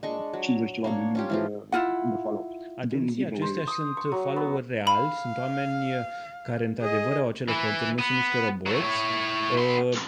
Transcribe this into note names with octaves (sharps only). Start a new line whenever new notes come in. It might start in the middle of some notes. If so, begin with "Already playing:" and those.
G#3 D4 C#6
F#3
A#3 D4 C#5
C#4 F4 G4
E3 F3 F4
E4 F4 F#5
C5
D#6
C#6
F#3
B3
F5 B5
G#4 D#5
E3
B3
F#3 A3
E4 C#5
B3 C6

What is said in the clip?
vreo 50 ceva de mii de, de followers. Atenție, acestea sunt follower reali, sunt oameni care într-adevăr au acele conturi, nu sunt niște roboți. Uh,